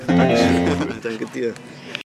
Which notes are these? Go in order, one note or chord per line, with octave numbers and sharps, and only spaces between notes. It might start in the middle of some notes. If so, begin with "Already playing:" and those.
F2
C3
A#2
F2